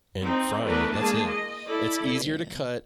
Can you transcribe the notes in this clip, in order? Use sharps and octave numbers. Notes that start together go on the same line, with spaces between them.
C4 D#4
E3 A3 B3 D4 A#4 B4
G#3 A#3 G#4 A5
D#5
E4 A4 D5